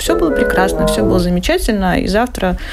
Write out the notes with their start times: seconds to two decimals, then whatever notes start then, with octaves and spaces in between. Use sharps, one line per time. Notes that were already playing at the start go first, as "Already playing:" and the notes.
0.06 E2 A4
0.18 A4
0.29 C#3 G#3 B4
0.51 E2
0.74 D#3 G#3
0.96 A2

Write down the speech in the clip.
Все было прекрасно, все было замечательно, и завтра